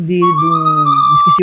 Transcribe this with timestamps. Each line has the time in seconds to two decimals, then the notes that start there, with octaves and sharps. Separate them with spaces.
0.22 C#6
0.37 D6
0.53 D#6
0.64 D#6
0.75 D#6
0.85 D6
0.93 D#6
1.00 D6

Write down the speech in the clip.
de, do. Esqueci